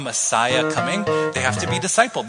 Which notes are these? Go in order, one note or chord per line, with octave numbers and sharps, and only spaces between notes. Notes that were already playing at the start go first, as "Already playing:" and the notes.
D#3
F3
D#3
F#2
G#2
F#2
B2